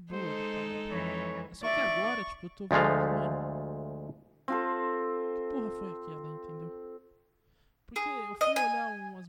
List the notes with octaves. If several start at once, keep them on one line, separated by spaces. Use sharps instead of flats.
G#3 D#4 A4 C5
F2 E3 C#5
D5 E5 C#6
D2 F3 G#3 A3 F5
C4 F4 A4
G#4
D#5
G#5